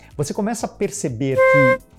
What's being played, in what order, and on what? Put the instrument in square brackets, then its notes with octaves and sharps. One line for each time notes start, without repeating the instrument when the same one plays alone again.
[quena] C5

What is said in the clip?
você começa a perceber que